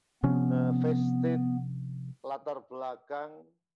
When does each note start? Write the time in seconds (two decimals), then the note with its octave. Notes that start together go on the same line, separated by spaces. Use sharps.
0.23 C3 F3 B3 C#4